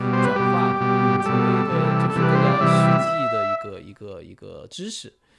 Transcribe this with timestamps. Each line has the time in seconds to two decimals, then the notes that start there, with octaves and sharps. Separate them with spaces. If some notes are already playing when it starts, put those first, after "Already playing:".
Already playing: B2 G3
0.13 C5
0.25 B4
0.36 B2 G3 G4
0.81 B2 G3
1.20 G4
1.26 B2 G3 A4
1.71 C3 E3 G3
2.10 A4
2.16 C3 E3 G3
2.22 B4
2.35 C5
2.48 D5
2.61 C3 E3 G3 E5